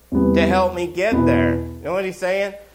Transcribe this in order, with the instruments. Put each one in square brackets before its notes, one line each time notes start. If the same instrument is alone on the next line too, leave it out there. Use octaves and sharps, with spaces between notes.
[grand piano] E2 C3 G3 B3
E2 B2 B3 E4